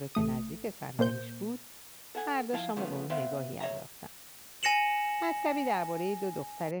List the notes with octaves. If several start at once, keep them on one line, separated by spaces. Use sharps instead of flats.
A1 A3 D#6
A#2 A#3 C5 G6
A4 F#5 G#5
F3 E4 F5 G5 A5
C#3 F3 A3 B3 C#4
B3 C5 E5 F5 G5
C#2 C#5 D#5 E5 A#5
G#5 A#6 C#7 E7 F#7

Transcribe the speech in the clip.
را که نزدیک صندلیش بود برداشتم و به اون نگاهی انداختم مطلبی درباره دو دختر